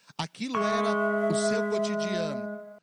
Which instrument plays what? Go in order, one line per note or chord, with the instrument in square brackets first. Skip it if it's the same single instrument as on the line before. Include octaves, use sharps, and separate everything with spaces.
[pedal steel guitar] G#3 C#6 [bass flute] E5